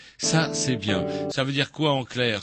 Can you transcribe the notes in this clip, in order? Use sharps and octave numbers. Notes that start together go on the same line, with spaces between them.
E2 D3 A3
F#2 D3 G3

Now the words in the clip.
Ça, c'est bien. Ça veut dire quoi en clair?